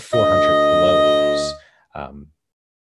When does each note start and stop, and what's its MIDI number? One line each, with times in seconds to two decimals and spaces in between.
0.14 1.55 38
0.14 1.55 75